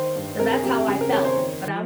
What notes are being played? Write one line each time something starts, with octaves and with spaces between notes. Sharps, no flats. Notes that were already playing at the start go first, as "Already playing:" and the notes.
Already playing: D#3 C5
G2
C3 A#4
G#4
F2 G4
C#3 G#4
A#4
F2 C#5
C5
D#3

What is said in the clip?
So that's how I felt. But I mm.